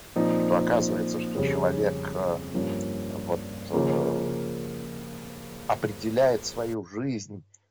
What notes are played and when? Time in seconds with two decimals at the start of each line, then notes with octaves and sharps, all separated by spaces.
0.16 A#2 F3 C4 D#4
1.35 F2 C#3 G3 C#4 G#4
2.54 G2 F3 A#3 C#4
3.73 C#3 F3 A#3